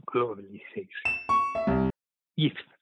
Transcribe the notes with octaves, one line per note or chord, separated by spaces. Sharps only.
E7
C#6
E5
C2